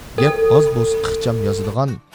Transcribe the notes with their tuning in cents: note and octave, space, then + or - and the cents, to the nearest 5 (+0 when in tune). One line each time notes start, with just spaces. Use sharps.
A4 +35